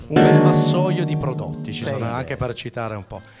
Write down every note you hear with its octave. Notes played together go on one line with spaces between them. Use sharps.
D3 D#3 F#3 G#3 A#3 D4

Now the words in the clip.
un bel vassoio di prodotti, ci sono anche per citare un po'.